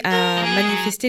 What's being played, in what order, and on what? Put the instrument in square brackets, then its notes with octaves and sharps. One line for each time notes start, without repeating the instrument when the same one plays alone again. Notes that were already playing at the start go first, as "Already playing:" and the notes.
[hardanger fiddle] A#4
[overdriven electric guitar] G#3
[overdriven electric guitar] A#3 [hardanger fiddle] G#4
[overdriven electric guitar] B3
G#3
F#3